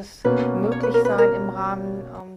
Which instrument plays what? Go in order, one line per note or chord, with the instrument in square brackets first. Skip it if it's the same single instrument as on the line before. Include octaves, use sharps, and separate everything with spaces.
[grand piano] B2 A#3 C#4 F#4 [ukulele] B4
[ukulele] C#5
B4
A#4
B4
A#4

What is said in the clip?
es möglich sein, im Rahmen ähm,